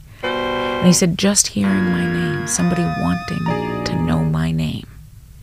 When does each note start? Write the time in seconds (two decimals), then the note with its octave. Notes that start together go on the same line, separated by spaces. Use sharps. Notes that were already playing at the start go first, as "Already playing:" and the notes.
0.23 B2 G3 C5
1.64 G2 A#3 F4 G#6
2.58 F5 D#6 A6
3.46 A#1 D#4 F#4 G#4 D5 A#5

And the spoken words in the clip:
And he said, just hearing my name, somebody wanting to know my name,